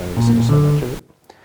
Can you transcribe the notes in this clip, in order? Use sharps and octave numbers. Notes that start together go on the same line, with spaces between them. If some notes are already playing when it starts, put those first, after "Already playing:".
A#2
A#3
A#2
D3